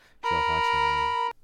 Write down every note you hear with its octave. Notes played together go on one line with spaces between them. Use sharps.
A#4 B5